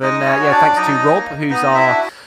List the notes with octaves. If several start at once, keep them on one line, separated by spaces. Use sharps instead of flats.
G#3 D#4 D#5
C#4 C#5
C#4 F#4
D4 D5
F#3 D#4 D#5
A#3 D#4
B3 D#4 D#5
E4 E5
D4 F#4